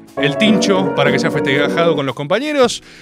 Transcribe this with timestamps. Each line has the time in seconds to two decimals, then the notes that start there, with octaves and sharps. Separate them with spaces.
0.17 C#3 C#5 E5
0.36 E5
0.46 F#3 A#3 D4 B4 D5
0.75 C#3 A#4 C#5
0.85 A#4
0.95 B4
1.05 F#3 A#3 D4
1.33 D3 A#4 C#5
1.53 B4
1.63 F#3 B3 D4
1.72 B4